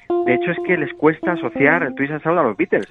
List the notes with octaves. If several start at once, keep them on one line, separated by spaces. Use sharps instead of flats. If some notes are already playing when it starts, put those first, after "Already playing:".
F4
F4
F4
E4
F4
E4
C4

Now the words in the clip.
de hecho, es que les cuesta asociar el Twist and Shout a los Beatles.